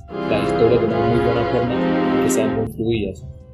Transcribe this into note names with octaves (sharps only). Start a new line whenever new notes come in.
E3 G3 C4 F4 G#4
C#4 F4 G#4 B4
F3 G#3 C4 D#4 G4